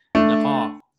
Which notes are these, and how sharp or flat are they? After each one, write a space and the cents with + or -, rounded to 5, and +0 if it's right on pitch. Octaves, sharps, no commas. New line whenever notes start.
A3 +0 D4 +0